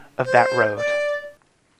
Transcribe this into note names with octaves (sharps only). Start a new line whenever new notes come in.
C5
D5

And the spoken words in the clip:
of that road.